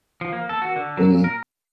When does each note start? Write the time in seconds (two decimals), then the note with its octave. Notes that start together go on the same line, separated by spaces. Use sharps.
0.21 F3
0.32 A#3
0.49 A4
0.62 F#4
0.76 D3
0.97 F#3
1.10 A#2
1.24 A#4